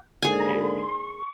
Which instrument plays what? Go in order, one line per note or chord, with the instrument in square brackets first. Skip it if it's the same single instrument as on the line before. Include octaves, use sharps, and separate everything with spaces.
[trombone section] G#2 D3 A#3 [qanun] G#4 G#5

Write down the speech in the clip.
Yeah.